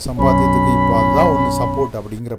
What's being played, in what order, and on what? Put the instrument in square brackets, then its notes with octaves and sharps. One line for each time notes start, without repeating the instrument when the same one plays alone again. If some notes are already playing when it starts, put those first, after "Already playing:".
[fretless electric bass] B1 F#2 [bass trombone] C#4 [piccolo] B5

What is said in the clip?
சம்பாத்தியத்துக்கு இப்போ அதுதான் ஒன்று சப்போர்ட் அப்படிங்கிற